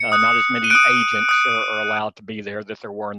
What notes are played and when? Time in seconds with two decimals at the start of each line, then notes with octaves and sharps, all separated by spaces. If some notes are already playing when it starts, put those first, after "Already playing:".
Already playing: C#7
0.12 D#6 F#6
0.64 D#7
0.70 D#6 F#6 D7
1.29 D#6 F#6